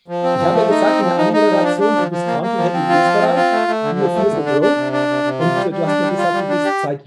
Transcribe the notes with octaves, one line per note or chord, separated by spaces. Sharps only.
F3
C4
F3
A3
D#4
C4
F3
D#4
D#4
F3
D4
D4
F3
F3
A#3
A#3
F3
C4
F4
F3
C4
F4
A3
A3
D3
F3
A3
D3
D4
D4
C3
D4
C3
C3
F4
G3
G3
D4
G3
F4
G3
D4
G4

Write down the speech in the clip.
Ich habe ja gesagt in der Anmoderation, du bist Country Head in Österreich für, für The Grow. Und äh, du hast mir gesagt, du bist seit